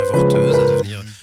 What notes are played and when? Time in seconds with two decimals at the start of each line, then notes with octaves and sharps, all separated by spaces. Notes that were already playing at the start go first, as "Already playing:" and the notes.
Already playing: B4 C5
0.14 C#3 F3 G#3 B4
0.34 B4
0.50 A#4
0.54 B4